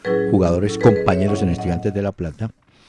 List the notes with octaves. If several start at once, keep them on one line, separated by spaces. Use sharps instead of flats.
A2 F#3 C#4 E4 G#4 B4
A2 F#3 C#4 E4 A4
G#4 B4
B4 D#5
C#5 E5
A2 F#3 C#4 E4 D#5 F#5
D#5 F#5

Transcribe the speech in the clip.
jugadores compañeros en Estudiantes de La Plata.